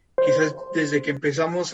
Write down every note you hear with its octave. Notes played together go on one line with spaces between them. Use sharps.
C5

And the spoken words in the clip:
quizás desde que empezamos